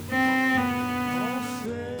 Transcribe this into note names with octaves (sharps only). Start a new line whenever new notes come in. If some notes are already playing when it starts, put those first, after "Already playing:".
C4
B3